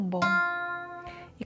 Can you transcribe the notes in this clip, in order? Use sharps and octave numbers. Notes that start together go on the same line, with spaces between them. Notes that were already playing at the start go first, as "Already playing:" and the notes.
F4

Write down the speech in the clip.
bom. E